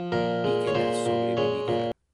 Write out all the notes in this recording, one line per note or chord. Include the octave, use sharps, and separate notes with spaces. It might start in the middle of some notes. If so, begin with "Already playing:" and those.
Already playing: F3
A#2 A#4
G#3
C#5
A#2 C5
A#2
G#3 C#5
A#2